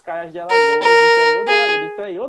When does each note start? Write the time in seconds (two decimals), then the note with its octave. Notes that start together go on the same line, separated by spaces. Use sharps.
0.50 A#4
0.82 A#4
1.47 G#4